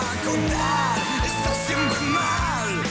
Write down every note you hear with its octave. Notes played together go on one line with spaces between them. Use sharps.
D#4
A#5
A5
C#5
F6
D6